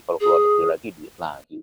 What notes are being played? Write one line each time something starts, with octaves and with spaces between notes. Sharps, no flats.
G#4